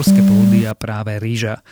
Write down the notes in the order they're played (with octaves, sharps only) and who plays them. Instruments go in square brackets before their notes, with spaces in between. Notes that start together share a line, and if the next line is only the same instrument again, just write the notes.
[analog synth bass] G3